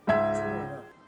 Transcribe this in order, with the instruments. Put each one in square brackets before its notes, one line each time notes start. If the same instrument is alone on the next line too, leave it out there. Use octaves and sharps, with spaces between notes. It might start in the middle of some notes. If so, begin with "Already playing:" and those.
[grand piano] C#2 G#2 E5 G#6